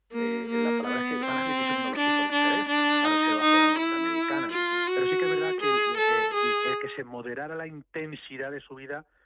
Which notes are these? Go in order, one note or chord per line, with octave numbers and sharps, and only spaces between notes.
A#3
A#3
B3
C4
D4
D4
D4
D#4
D#4
E4
F4
F#4
G#4
A4
G#4